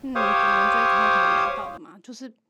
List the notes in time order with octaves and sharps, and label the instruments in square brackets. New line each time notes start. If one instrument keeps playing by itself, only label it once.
[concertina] G4 C5 C#5 F5 D#6